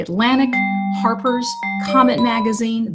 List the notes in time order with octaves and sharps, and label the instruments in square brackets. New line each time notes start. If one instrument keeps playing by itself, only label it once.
[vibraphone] B3
G3
A#5
G3
D5
B5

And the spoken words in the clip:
Atlantic, Harper's, Comment Magazine,